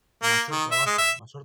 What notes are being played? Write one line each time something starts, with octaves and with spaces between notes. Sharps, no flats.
A#3
D#3
E5
G#3
E5